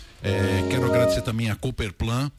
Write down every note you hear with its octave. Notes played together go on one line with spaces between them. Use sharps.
F#2 G#3 A#4
D#5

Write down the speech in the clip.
É, quero agradecer também a Cooperplan.